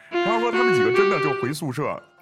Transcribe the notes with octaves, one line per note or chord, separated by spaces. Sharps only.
F4
F#4
G4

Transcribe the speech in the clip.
然后说他们几个真的就回宿舍，